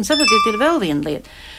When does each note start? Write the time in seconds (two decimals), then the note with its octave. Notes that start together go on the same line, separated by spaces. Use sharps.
0.12 A6
0.20 E7
0.28 D6